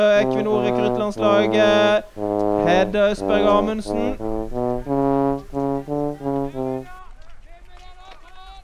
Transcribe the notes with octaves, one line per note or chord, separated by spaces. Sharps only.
C3
B2
A2
G#2
G2
G#2
A2
B2
C#3
C#3
D3
C#3
C3